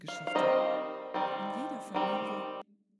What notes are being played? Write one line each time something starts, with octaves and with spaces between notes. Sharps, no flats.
F5
F5
D#3 G3 C4 D#5
D#3 G3 C4
D#3 G3 C4